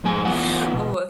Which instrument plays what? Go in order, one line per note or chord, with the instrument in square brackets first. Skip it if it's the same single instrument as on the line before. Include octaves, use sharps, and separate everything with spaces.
[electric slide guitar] F2 G#2 G#3 G#5
E3 B3 F4 F#5
B2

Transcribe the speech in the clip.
вот.